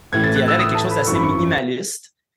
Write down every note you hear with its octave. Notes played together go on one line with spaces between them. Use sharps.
A1 A2 E3 G#6
A6
F#6
E6
D#6
A5
B5
G#1 F#2 E3 C#6
B5
C#6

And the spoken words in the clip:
d'y aller avec quelque chose d'assez minimaliste